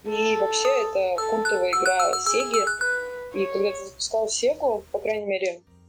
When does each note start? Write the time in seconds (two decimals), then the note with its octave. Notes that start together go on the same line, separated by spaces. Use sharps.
0.11 A4
0.65 D#6
1.18 A4 E6
1.45 F#6
1.72 F#4 E6
1.86 F#6
2.00 E6
2.13 E6
2.26 G#4 E6
2.40 E6
2.54 E6
2.67 F#6
2.80 B4 F#6
3.35 C#5